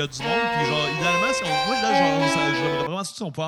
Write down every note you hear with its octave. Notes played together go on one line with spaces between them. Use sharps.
A#3
F#4
C5
G5
C#4
E4
B3